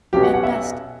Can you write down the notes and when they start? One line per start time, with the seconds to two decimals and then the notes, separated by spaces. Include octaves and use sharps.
0.13 B1 B2 F#3 C#4 G4
0.23 F#5
0.34 F#5
0.43 E5